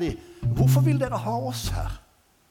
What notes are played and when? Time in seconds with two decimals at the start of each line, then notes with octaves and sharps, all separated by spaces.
0.08 F4
0.43 A#2
0.56 C3 A#3
1.06 A#2
1.64 F#1 D4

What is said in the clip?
de, hvorfor vil dere ha oss her?